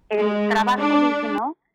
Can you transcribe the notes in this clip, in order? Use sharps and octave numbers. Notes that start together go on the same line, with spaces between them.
G#3
D4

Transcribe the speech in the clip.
El trabajo digno